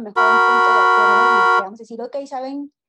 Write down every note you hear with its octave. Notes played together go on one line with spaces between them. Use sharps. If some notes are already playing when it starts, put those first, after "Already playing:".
F#4 A#4 B5